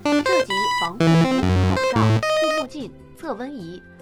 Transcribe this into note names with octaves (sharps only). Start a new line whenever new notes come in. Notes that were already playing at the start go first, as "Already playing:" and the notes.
D4
C5
B5
E3
C4
F#2
C5
A2
D#5